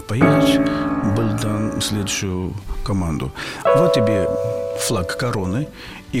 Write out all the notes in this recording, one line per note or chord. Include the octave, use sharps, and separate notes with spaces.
A1 D3 C#4 E5 C#7
B4 C#5 E5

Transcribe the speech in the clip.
поехать, был дан следующую команду. Вот тебе флаг короны, и